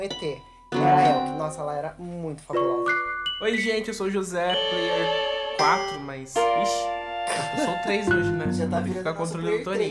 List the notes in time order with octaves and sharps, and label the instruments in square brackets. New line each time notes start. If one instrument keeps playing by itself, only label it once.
[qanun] B5
D3 F#3 B3
C4 G5
[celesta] F4 B4 D5 C#6
D6 F#6 C7
F#7
B6 C#7
[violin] A4 D5 [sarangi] C#5 [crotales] F#7 G7
[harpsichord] G4 [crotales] C7
[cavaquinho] F4 A#4 D5 [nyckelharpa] C6
[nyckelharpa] F5 A5
[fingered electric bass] G1 G#2 [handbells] F4 F#6
[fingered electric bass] G2 F#3 B3